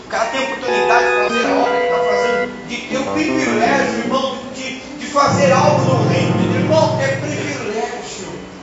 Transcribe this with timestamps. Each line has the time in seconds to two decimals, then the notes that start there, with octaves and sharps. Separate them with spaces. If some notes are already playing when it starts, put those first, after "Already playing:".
0.20 A#5
0.68 F#4 B4 G#5 A5 D#6
1.30 A#3 D#6 G6
1.44 C#4 B4
1.66 B4 F5 B5
2.90 D2
3.06 G2
3.28 C3
3.46 A#2
3.65 C2
3.87 A2
4.04 B1
5.25 A2 C3 D#3 F3 F#3